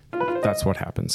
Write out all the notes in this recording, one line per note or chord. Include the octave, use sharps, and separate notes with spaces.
F4
B4
F4
C5
D#5